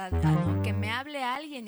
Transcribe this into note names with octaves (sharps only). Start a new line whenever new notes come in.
E2
D#3
F3
G2